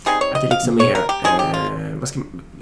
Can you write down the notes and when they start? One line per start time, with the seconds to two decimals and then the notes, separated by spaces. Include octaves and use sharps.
0.06 G3 C4 D#4 G#4
0.21 C#5
0.35 D#5
0.51 F5
0.80 C#5
0.95 A#4
1.09 G4
1.24 F3 G#3 C4 D#4 G#4
1.39 G4
1.54 F4